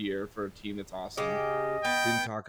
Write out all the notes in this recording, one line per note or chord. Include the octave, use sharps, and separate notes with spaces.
C#3 G4 D#5
B3 G5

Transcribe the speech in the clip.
year for a team that's awesome. Didn't talk